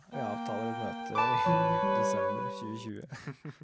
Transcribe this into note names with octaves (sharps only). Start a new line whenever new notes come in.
A#3 G5
B4 A5 D6
A1 E3 F3 C#5
G3